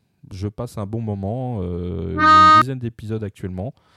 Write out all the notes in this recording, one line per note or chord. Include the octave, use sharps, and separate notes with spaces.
D#4